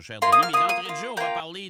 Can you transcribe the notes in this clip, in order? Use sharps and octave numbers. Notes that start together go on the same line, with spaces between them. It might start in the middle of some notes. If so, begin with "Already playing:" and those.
A#3 F4 C6
D#6
F6
A#3 F4 D#6
D#6
A#3 F4
A#3 F4 G5